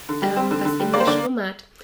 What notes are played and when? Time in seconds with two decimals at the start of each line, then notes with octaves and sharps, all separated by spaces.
0.09 D3
0.22 G3
0.36 C4
0.51 D3
0.65 D3
0.80 G3
0.93 A#3 D5
1.00 C5
1.07 D3 D5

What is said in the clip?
ähm, was in mir schlummert.